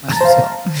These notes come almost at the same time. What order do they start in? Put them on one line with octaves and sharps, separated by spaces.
A#5 A5 C5 F5